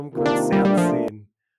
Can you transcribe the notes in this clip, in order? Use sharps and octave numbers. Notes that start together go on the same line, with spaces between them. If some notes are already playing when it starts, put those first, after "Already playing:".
C3 D#3 A#3 F4 A#4
D4
G3
A#2 G3 A3 D4
F3